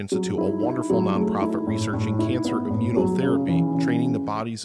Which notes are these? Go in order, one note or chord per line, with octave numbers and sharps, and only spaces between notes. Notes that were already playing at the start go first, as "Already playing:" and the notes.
F#3
E4
E4
F#3
A3
E4
A2
A2
E4
B3
A2
F#3
C#3
E3
C#3